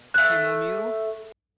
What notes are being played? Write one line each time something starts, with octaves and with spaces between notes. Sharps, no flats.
A3 F#6